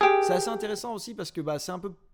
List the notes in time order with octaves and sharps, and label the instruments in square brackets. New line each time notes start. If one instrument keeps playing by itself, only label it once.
[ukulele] G4 A#4 [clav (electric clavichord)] G#4